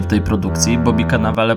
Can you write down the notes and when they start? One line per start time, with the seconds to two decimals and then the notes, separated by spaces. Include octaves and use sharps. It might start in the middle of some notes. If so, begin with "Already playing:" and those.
Already playing: F2
0.45 E2